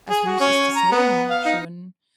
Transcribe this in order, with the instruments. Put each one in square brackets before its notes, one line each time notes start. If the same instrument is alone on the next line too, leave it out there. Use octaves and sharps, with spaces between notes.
[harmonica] G#4
F#4
C#4
A#5
B3
F5
D#4